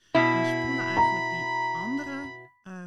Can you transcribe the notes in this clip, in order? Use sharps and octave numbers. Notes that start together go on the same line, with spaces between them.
B2 E4 B5
A#5